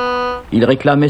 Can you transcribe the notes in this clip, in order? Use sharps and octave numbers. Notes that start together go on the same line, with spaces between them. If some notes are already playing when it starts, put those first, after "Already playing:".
Already playing: B3